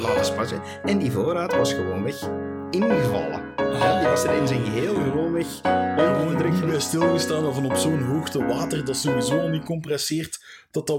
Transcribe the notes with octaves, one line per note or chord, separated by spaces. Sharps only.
B4
F#2 C#3 G#3 C#5
F#2 C#3 G#3
B4
F#2 C#3 G#3 C#5
F#2 C#3 G#3
C#5
D#2 C#3 G#3 B4
D#2 C#3 G#3 C#5
C#5 F#5
B4 D#5
D#2 C#3 G#3 B4 D#5
D#2 C#3 G#3
F#2 F#3 B3 C#5 F#5
B4 D#5
F#2 F#3 B3
F#2 F#3 B3 C#5
F#2 F#3 B3 C#5
C#2 C#3 B3
C#2 C#3 B3 B4
C#5